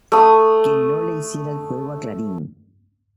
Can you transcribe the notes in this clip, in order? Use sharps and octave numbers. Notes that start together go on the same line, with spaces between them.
A3 D#6